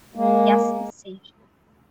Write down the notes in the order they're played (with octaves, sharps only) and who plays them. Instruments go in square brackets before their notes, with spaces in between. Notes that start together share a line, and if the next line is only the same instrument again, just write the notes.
[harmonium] G#3 A#3